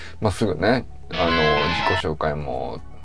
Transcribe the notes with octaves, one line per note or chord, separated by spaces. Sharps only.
E3 B3
E4 C6 F#6 G#6
C#2 E4 A5
D4 G#5
E5 A#5 A6